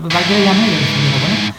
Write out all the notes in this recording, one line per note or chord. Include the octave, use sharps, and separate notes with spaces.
G#2 E3